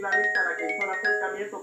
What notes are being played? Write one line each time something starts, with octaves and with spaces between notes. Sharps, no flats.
G#4 D#5 F#5 A#6
A#6
G#6
G#4 D#5 F#5 C7
C#7
C7
A#6
G#4 D#5 F#5 G#6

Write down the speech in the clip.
la lista, la que hizo el acercamiento,